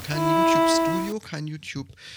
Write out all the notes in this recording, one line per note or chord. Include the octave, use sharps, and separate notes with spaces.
E4